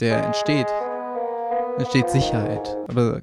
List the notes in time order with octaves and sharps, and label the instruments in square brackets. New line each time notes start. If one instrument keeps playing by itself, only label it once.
[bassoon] G#3
G#3
B3
A#3
B3
B3
F3
D#3
G#2
G#2